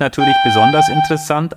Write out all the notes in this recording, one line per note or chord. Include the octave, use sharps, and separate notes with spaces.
G5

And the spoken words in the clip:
natürlich besonders interessant.